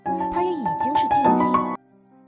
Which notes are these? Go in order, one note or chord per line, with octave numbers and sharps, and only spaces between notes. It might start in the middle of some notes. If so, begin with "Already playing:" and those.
F#3 C#4 E4 G#5
A5
A5
A5
A5
A5
G#5
F#3 B3 D#4 A5
B5
C#6